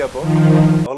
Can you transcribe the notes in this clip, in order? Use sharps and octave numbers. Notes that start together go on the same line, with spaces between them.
D#3 F3